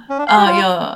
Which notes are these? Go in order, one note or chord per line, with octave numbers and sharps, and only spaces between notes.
C#4
D4
F5
G4
F4